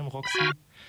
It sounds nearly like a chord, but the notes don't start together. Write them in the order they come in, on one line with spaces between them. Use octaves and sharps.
B5 G5 G#5 F#4 F5